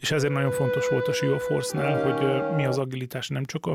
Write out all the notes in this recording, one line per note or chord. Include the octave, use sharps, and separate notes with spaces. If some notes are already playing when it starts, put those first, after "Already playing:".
B4
D#3 C#4 G4 F5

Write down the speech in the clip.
És ezért nagyon fontos volt a Siva Force-nál, hogy mi az agilitás nem csak a